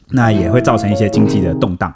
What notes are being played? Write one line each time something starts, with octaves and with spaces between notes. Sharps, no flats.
A2 E3 E5
E5
F5
C#5
C3 D#3 G#4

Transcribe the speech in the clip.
那也会造成一些经济的动荡。